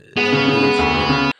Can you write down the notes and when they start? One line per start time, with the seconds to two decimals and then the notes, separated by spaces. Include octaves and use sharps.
0.17 G#3 B3
0.33 C#3
0.48 C#3
0.63 G#3
0.78 D2
0.94 D2
1.09 C#3